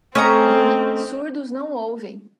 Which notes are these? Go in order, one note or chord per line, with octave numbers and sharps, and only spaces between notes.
A3 C4 C#4 C#5 D#5 A#5